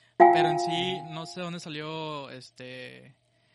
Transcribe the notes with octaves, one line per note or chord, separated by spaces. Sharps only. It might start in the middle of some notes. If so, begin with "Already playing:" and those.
F4 F5 G5 G#5